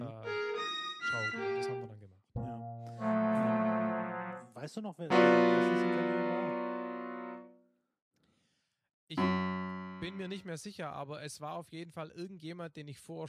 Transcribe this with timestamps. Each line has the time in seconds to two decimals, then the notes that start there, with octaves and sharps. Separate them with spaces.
0.24 G#4 A#4
0.56 D#6 A#6
1.01 F6 B6
1.34 A#3 G4
2.36 A#2 A#3
2.99 F3 F#3 A3
5.10 F#3 B3 F4 F#4 B4 D5
9.17 F#2